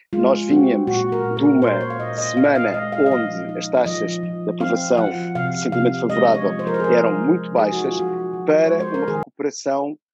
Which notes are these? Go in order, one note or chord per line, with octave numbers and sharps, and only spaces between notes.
G#3 F4
C4 F#4
A#2 F#4
A#4
A#2
A#4
A#2 C5
C#5
F5
A#2 D#5
D#5
C4 F5
F5
G#3 D#5
F5
D#5
F3 F5
D#4
F3 D#5
F3
C4 F5
F3 F#5
C3 F5
C3 F5
G#3 D#5
C#5
F3
C5
A#4
C5
G#4
F3 A#4
G#3
D#4 G#4
F#4
F4
F3 F#4
F3
G#3 C#5
C5
A#4
D#3 G#4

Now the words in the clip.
nós vinhamos de uma semana onde as taxas de aprovação de sentimento favorável eram muito baixas para uma recuperação